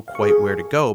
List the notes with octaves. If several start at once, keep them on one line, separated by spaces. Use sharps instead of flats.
F5
C#6
G#4